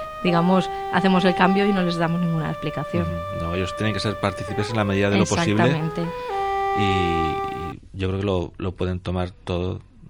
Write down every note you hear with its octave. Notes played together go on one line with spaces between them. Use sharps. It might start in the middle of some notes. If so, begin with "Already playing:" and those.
Already playing: D#5
G4
D5
G4
G#4
B4
C5
B4
G#4
B4
G4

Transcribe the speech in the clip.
digamos hacemos el cambio y no les damos ninguna explicación. No, ellos tienen que ser partícipes en la medida de lo posible. Exactamente. Y, y yo creo que lo, lo pueden tomar todo